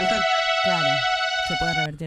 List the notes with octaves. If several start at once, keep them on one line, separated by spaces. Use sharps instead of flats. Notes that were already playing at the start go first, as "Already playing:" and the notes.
Already playing: E5 F#5
F#5
F#5